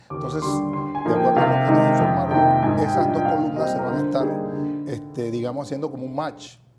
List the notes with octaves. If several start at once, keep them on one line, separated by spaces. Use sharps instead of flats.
D#2 D6
D6
D3 G3 C6
D3 C6
G#5
F3 A#3 D#4
G5
C3 F5
D#3 G#3 D#4
F2 G5
C3 D#3 A#3 D#4 G5
G#2 G#5
G#5
G5
G3 D4 F4
G5
A#2 F5
G3 C4 D#5
A#4
D3 C5
G3 A#3 D#4 G#4
D3